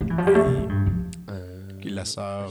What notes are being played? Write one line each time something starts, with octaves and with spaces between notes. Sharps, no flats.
A3
E3
F3
G3
A3
B2
A2
G2
F2